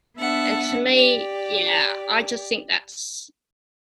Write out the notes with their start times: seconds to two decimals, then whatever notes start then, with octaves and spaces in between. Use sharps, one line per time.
0.17 B3 D4 E5 F#5 A5
0.89 G4 D5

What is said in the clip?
And to me, yeah, I just think that's